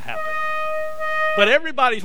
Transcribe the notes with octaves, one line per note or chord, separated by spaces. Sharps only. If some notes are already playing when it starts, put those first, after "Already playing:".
D#5
D#5